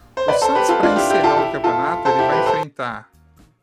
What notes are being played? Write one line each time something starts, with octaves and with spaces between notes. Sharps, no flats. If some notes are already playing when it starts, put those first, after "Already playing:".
C5
B4 D5
A4 C5
G4 B4
F4 A4
D4 F4
E4 G4
E4 G4
F4 A4
E4 G4
F4 A4
A4 C5
E4 G4
G4 B4
A4 C5